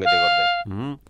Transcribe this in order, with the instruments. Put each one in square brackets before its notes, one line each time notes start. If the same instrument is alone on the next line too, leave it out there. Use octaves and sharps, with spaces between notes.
[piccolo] F5